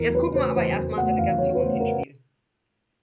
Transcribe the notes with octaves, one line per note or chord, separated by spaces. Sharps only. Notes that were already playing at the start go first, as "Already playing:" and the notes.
Already playing: E2 A#4
F#3
B4
C#3
C5
A3
E2 C5
F#3
C#3
A3 F#5
E2 F5
F#3 C#5
C#3
B4
A3 C5
A#4